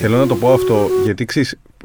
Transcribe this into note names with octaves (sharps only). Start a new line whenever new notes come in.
F4
F#4
G4
F#4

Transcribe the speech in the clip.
Θέλω να το πω αυτό γιατί ξέρεις,